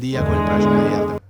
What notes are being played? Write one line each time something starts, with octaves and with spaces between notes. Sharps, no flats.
E2 D3 G#3